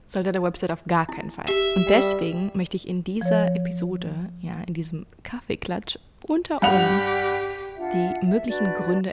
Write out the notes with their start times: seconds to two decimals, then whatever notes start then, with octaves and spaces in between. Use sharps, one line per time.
1.09 E4
1.48 G4 E5
1.87 G3 B4 G5
3.21 F3 C#5
6.62 G2 G4 F#5 F7
7.77 D4 F4 E5 F#5
8.28 E5
8.47 D4 F#4 B4 D5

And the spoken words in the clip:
soll deine Website auf gar keinen Fall. Und deswegen möchte ich in dieser Episode, ja, in diesem Kaffeeklatsch unter uns, die möglichen Gründe